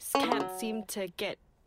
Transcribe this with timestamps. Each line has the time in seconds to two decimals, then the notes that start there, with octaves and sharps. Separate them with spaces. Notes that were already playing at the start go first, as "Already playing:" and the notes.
0.15 C#4
0.23 E3
0.32 C#3
0.40 F#3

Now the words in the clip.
can't seem to get